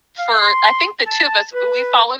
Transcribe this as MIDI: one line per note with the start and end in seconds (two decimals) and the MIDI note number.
0.18 0.36 77
0.38 0.88 84
1.07 1.42 81
1.54 1.99 71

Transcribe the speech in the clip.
For, I think the two of us, we follow